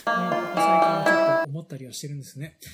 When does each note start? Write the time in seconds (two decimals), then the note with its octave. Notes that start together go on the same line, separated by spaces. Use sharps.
0.07 A#3
0.32 F4
0.57 E3
0.82 G3
1.06 E4